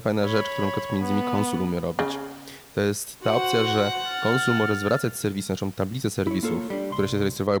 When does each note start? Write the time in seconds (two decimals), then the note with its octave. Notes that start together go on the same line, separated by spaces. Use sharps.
0.22 C#5 B5
1.01 B3
1.99 C#3
3.25 F#4 C5 F#5
4.09 F6 A6
6.27 E4 C#5
6.43 A#3 F4 A4 C5 C#5
6.70 G3 D4
6.91 C2 C6